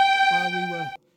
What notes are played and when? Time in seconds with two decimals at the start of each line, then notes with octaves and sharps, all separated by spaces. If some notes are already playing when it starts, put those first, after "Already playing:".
Already playing: G5